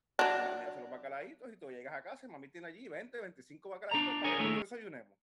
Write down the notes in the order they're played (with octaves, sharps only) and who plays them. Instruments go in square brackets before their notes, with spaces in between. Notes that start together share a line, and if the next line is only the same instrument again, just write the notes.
[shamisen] F#3 D4
[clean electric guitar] D4 A#5
G#4 A#4 C#5 G#5
D#2 A3 E4 C#5